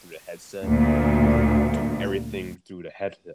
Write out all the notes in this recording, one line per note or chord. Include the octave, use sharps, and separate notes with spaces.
D2 A#2